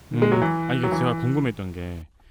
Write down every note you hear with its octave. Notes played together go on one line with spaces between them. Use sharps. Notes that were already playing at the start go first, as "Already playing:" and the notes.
G#3
F#3
E3
F#3
E3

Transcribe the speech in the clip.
음, 아니, 이게 제가 궁금했던 게,